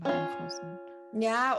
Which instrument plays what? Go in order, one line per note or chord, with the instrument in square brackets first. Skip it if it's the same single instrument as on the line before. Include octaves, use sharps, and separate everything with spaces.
[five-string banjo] C#4 F4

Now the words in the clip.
beeinflussen. Ja,